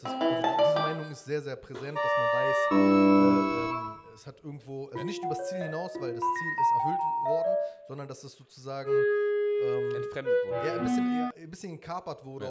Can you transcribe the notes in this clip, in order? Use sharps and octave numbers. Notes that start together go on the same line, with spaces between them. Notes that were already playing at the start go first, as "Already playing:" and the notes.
C4
E3
A5
D5
G4
D5 A#5
G2 E4 C#6 E6
F4
F#5
C#5
D#5
F4
B5
A#6
A#5
G5
A#5
E5
D5
G#4
B4
A#2
B3